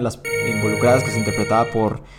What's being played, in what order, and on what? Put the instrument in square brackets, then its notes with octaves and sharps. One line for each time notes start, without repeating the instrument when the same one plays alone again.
[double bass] G#2 D#3 [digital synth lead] A#4 [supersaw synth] C#7